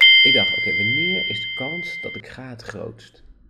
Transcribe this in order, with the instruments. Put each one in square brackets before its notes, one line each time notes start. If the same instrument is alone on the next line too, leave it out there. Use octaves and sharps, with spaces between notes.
[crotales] C7 G7